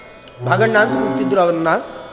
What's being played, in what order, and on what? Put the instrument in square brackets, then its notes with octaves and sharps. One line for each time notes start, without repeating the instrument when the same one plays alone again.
[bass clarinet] B2
C4
[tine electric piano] C3 [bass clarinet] C#4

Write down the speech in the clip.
ಭಾಗಣ್ಣ ಅಂತ ಕೂಗ್ತಿದ್ರು ಅವರನ್ನ.